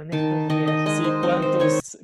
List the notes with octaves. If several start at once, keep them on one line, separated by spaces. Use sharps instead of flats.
D#3 A5
D#3 D#5
D#5
G#3 D#5
C5
C4 C5
C5
D#3 C#5